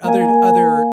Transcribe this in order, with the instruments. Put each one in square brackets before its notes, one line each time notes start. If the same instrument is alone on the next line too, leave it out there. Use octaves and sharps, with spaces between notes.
[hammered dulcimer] A#3 G#5